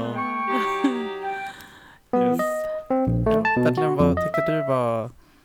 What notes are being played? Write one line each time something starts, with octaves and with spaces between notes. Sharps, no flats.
G5 C#6
F#3 D#4 G4
G5
B3
D#5
C4
A#1
A3
A5
B2
F#4
F2
D#5
E5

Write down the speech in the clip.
Japp. Yes. Ja, Bertlin, vad tyckte du var